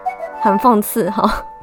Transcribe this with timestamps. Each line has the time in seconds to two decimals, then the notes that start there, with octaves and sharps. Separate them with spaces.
0.05 F#5
0.20 E5
0.34 A5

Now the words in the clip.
很讽刺哈、哦，